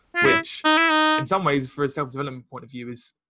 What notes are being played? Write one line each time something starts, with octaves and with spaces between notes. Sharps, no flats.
F4
E4
D#4
E4
D#4